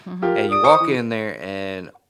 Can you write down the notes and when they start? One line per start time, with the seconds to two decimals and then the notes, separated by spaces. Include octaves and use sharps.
0.22 F4 G4 A#4
0.51 D5 D#6 D7
0.64 C5 C#6 C#7
0.80 E3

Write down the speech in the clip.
hmm and you walk in there and